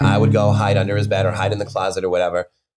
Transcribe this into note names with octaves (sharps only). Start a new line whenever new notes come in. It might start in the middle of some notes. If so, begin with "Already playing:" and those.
G#2 C#3